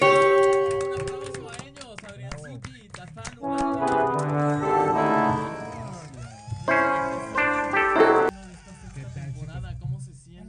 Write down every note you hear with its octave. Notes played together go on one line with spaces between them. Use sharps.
G4 C#5
E3 C#4
C3 E3 B3 G#4 B4
D3
G#1 D3 G4 A4
A1 D3 G#3 A3 D#4 E4
C#4 E4 C5
D4 C5
G4 A4
B2 F#3 C4 E4 A4